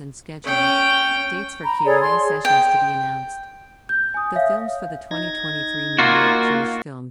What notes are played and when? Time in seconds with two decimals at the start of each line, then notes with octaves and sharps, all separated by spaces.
0.44 C#4 G5
1.63 A#5 B5
1.84 G#4 A4 C#5 D5
2.01 C6
2.23 G#4
2.45 G5
3.89 G6
4.14 G#5 D#6
4.35 C#5 E5 F5
5.11 D#4 G#6 A#6
5.99 A#3 F4 F#4